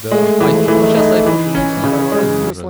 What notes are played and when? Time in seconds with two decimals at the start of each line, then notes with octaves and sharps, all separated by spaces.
0.11 G#3 A3
0.40 E3
0.68 E3 A3
0.97 D#4
1.26 E3
1.55 C#4
1.84 C#3
2.12 G#3